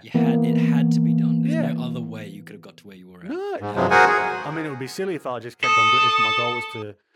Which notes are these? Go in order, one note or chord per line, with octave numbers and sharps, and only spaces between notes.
E3 A#3 B3
G#2
G2 C3 F3 F#3 G#3
F#4 G#4 A#4 C5 F#5 G#5
G#4
A4 D#6